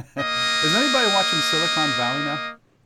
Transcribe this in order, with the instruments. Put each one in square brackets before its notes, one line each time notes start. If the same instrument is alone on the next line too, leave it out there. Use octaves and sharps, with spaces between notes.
[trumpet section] A#3 D#5